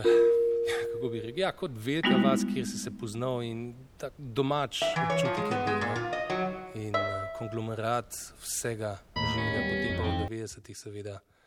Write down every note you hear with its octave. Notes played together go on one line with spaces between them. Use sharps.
F4 A#4
G3 G#3 B3 D#4 E4 F#4
E5
E3
C#5
F3
G#3
B3
G#3
A#2
F4
D#5
F#3
E5
D#2 A2 D#5 A#5 B5
C#4
G3 B3 G4
F2 E3 D#4
C4